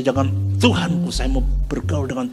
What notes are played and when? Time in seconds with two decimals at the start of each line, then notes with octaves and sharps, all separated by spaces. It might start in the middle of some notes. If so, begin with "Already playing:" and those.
0.15 G2
0.76 F3
1.14 F#1
1.83 F#2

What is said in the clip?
dengan Tuhanku, saya mau bergaul dengan